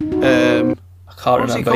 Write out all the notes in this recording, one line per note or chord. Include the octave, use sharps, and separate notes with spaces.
D#4
F#4
C5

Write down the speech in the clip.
Um, I can't was he remember.